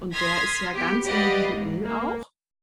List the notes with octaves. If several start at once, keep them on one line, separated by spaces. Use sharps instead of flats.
C6 D#6 F6 G#6 A#6 B6
B3 G4
G4 B4 D5 D#5 F5 F#5
E2 G#2
A#3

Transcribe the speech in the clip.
Und der ist ja ganz individuell auch.